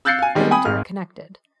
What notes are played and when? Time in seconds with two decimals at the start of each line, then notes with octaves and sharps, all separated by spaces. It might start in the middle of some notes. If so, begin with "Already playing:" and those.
0.05 E6 F#6 G6 A6 C7 C#7
0.19 F5 G#5
0.35 D#3 G3 G#3
0.51 G5 G#5 B5 D#6
0.65 G#1 G#2 F6